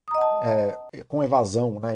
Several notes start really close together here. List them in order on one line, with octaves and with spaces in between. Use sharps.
D#6 A#5 D#5 F#5 A5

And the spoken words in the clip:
é, com evasão, né?